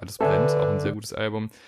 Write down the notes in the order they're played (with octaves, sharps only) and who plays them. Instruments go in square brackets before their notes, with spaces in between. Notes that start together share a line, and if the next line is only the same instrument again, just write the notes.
[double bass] D3 [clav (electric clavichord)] A4 E5 G#5 [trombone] B4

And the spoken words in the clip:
Alles brennt, auch ein sehr gutes Album.